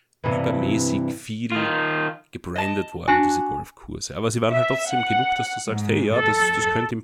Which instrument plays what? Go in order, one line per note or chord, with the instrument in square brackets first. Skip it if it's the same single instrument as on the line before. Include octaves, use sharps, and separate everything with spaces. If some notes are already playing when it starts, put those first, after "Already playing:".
[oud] G2 C3 E3
[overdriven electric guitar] D#3 F4
[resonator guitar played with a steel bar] D#5 A5
[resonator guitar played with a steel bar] D4 F#4 [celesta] G#5
[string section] E5
F#5
G#2
A4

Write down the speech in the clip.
übermäßig viel gebrandet worden, diese Golfkurse. Aber sie waren halt trotzdem genug, dass du sagst, hey, ja, das, das könnte im